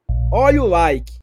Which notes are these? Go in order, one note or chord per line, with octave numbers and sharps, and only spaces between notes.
A#1